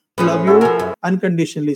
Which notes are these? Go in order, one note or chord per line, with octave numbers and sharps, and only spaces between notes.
A2 C#4 G#4 B4 C5
E4 F#4 A4
F3 G#4 A#4
F#2